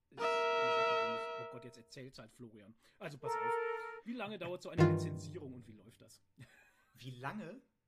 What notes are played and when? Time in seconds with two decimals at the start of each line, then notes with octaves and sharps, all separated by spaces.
0.19 A#4 E5
3.22 A4 A#4
4.77 G2 D#3 E3 F4